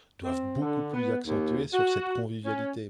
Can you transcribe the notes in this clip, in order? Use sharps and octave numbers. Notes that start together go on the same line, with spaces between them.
C4
D3
B3
D#2
F#4
C#4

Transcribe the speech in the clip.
doivent beaucoup plus accentuer sur cette convivialité.